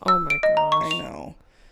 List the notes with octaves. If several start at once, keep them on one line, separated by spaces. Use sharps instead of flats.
E6
D7
D#5
A#5
C#6
F7